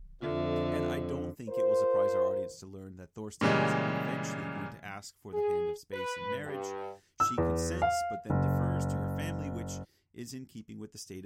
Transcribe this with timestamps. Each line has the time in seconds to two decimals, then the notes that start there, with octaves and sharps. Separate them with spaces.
0.21 F2 D3 F4 E5
1.49 F4 A#4 C5
3.41 A#2 C#3 E3 G3 G#3
5.34 G#4
5.93 B4
6.44 G2
7.20 E6
7.38 E2
7.82 F5
8.30 F#1